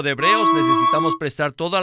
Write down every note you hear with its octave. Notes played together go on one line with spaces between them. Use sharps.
E4 C#6